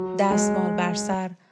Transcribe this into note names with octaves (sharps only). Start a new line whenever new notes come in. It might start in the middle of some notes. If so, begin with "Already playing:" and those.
Already playing: F#3
G#3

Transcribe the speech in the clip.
دستمال بر سر